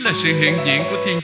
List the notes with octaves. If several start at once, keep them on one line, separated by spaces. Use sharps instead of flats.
F#3 C#6
G#2
B4
C#5
E5
E5
C#5
B4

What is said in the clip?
là sự hiện diện của Thiên